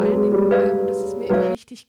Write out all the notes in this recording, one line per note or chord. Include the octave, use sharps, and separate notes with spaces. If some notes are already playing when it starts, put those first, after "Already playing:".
Already playing: F#3 G#3 B4
G#3
G3
B4 D5 F5
F#3 B4 D5 F5